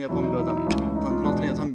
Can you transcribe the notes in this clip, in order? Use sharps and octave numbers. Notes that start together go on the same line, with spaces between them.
E2 B2 F#3 E4
D#4
E4
D#4
E4
C#2 C#3 E3 A3
E4
D#4
F4
E2 B2 G#3 D4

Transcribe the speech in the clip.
yapan bir adam, tankın altına yatan